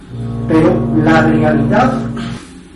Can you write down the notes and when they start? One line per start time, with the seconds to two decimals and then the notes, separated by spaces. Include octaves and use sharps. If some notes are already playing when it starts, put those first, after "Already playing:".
0.11 A#1 C#3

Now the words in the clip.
Pero la realidad